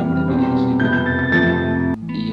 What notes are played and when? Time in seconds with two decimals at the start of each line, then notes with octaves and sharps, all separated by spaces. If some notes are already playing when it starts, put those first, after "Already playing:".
Already playing: F2 E3 G3 F6
0.28 E2 B2 G3 C4
0.80 F2 C3 F3 B3 G6
0.93 G6
1.06 A6
1.19 A6
1.32 F2 C3 F3 A3 A6